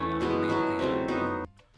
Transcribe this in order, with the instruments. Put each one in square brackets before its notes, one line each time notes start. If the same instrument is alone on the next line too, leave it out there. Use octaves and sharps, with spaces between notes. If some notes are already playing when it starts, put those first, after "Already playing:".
Already playing: [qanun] E3 A3 C#4
B2 G#3 B3
F#3 B3 E4
C#3 F#3 A3 C4
F#3 B3 D#4